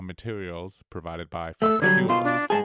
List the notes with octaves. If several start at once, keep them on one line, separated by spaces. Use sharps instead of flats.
A3 E6
D3 F#3 G3 G#6
B2 F4 C6
D4
G#2 G#3 G#4 A5